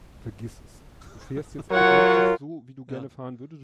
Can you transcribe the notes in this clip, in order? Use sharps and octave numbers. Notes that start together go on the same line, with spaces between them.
F#3 F4 A#4 C#5 F#5